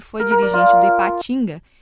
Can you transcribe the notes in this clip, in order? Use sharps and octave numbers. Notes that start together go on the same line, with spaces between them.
A#4
A#4
D5
F4